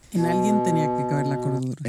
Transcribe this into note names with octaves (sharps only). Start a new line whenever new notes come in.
B2